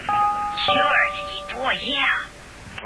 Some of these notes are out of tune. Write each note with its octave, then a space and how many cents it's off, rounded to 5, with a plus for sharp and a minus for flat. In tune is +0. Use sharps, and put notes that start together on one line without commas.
G#5 -10 D#6 +0
D5 -15 G5 -35 D6 +20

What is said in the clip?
Sure. Boy, yeah.